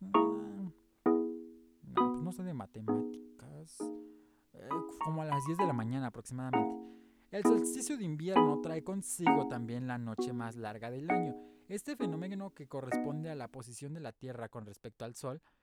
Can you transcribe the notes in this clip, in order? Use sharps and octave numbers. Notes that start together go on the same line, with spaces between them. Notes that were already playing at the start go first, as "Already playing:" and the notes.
A#3 E4 G#4 A#5 C#6
B3 E4 G#4
B3 F#4 B5 D#6
B3 D#4 G#4
A#3 D#4 G#4
C#4 E4 G#4 B5 D#6
A#5 C#6
B5
C#6
C#4 F#4 G#5 B5
A#3 C#4 E4 G#4 F#5 A#5
B3 E4 G#4
B3 D#4 G#4 G#5 B5
A#3 C#4 E4 G#4 F#5 A#5
B3 F#4
B3 D#4 G#4 D#5 F#5
A#3 C#4 E4 G#4
B3 D#4 F#4 D#5 F#5